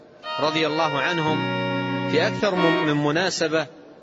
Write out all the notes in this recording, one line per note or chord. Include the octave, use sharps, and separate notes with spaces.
D#5 F5 A#5
A#4 C5
B2 F#3 C#4
D#4 E4 F#4 A#4 D#5 C#6